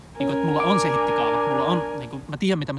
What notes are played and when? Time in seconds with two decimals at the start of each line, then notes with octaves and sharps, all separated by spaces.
0.20 C#4 A#4 G#5
0.60 D4 D6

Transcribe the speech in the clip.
niin kuin, että mulla on se hittikaava, mulla on, niin kuin, mä tiedän mitä mä